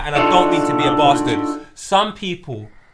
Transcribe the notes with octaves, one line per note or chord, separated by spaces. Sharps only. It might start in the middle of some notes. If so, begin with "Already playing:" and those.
D4 D#4 F4 F#4 A4 D5